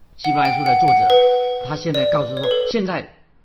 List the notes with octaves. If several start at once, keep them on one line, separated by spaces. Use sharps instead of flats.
F#5
G5
F#5
F#5
B4
D5
C#5
B4
A4